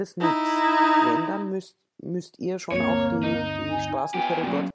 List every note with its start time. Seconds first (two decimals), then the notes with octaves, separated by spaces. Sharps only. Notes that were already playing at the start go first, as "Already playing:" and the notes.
0.20 D#4 E4
2.72 G1 D2 A#3 C4 C#5
3.24 D#4
3.70 G#5
4.14 B3 G4
4.43 A#2 C#3 F#3 B3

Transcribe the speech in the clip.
es nichts. Wenn, dann müsst, müsst ihr schon auch die, die Straßentiere dort